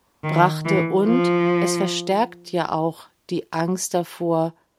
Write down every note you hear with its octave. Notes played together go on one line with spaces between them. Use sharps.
D#3
E3
F3